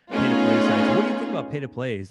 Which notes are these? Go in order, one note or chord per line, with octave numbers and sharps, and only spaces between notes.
A3 B3 C#4 D#4 F4 G#4